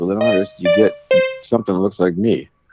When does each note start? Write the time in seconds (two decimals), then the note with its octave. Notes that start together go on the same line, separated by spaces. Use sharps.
0.21 D#5
0.65 D5
1.11 C5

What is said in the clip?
with an artist, you get something that looks like me.